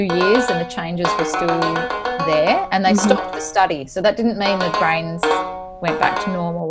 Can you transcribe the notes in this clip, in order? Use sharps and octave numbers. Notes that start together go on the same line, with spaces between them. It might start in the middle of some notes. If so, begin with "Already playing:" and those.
B3
G#3
B3
B3
G#3
D#3
F#3
F#3
G#3
B3
G#3
B3
C#4
B3
F#3
F#3
D#3
F#3
D#3
F#3
G#3
G#3
D#3
F#3
D#3
F#3
G#3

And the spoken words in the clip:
years, and the changes were still there, and they mm-hmm. stopped the study. So that didn't mean the brains went back to normal